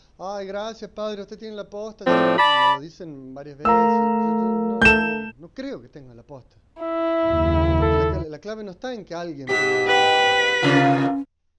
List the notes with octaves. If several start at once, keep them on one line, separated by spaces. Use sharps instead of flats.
A2 F3 A3 C4 D5
D5 A5 B5
A3 A#4 F5 A#5 E6
A3 A4 G6 E7
E4 E5
F#1 D#2
A4
G#2 G4 B6
B4 G5 B6
C3 A#3 C#4 F4